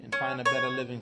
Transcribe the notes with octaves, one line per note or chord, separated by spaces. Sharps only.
C#4
C#5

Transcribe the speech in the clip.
and find a better living